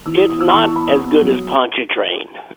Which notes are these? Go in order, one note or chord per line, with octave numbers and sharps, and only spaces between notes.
E3 E6
D#6
B3 D#6
E6
E3 C#6
A5
B3 B5
D#6
B3
F#3